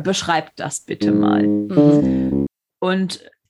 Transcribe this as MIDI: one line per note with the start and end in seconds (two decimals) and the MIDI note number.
1.01 1.65 44
1.77 2.02 50
2.02 2.28 36
2.31 2.44 37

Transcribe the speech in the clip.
Beschreib das bitte mal. Mhm. Und